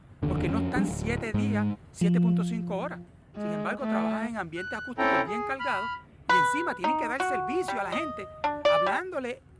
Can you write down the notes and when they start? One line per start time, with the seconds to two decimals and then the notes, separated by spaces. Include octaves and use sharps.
0.23 F1 D#2 D3
0.50 F2 C#4
0.76 F3 G3 G#3 D4
0.89 D1
1.34 G#2 G#3
2.01 F3
3.36 G#3
3.81 A3
4.57 F#6
4.98 C4 C#4 E4 A4 G5 A#5
5.27 G#4
5.60 B5 F6
6.29 B4
6.84 D#4
7.20 F#4
7.68 G3
7.92 D#5
8.44 D4
8.65 D5
8.86 G3